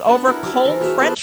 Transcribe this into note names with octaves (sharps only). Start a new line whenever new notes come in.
B3 D4 F#5
E4 A#4
G3
E3 C4 A#4
F#4 G#4 C#5 E5
B3 A4 C5